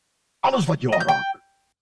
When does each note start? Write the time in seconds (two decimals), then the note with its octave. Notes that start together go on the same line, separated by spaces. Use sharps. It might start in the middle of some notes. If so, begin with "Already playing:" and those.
0.92 D#5
1.00 G6
1.08 G5